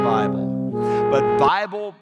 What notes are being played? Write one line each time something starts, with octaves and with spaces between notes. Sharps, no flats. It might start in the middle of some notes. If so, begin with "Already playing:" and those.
Already playing: C3 G3 G#4
A#2 G3 G#4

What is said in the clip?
Bible. But Bible